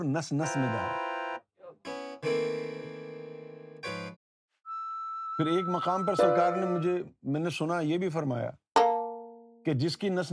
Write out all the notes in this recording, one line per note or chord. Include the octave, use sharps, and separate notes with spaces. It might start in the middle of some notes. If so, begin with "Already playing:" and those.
E4 F4 B4 C5 G5 A#5
B3 C#4 E4
D#3 E3 A3 A#3 C4 E4
G#2 F3 F4 B4 C#5 G5
E6
F4 B4 D5
A#3 A4